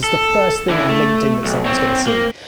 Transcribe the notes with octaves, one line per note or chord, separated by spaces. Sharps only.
A4
D3 E4
A3
B1
C4 C#5
A#3